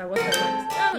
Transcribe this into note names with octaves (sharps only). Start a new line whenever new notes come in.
F3 C4 A#4 F#5
G#3 C4 A4 G6
G4 A4 A#4